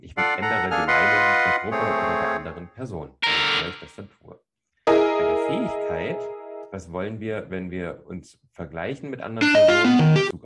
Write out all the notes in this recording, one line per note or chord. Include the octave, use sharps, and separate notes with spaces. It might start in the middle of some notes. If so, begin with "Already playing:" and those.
F4 A4 D5 F5 F#5
A4 F#5 A#5
A#3 D4 G#4 A4 G#5 F6
F4 B4 D#5 F#5 C6
A3 C4 G#4 C#5
D3 A#4
E4 G#4 A#4 D#5
D4
D#5
F4
B3
D#3
G4